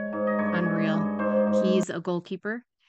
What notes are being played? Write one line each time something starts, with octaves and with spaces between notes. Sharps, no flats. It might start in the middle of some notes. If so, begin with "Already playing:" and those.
Already playing: G#3 C#5
G#2
D#5
G2 C#5
G#3
G2
G#2 C5
G#2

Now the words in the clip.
unreal. He's a goalkeeper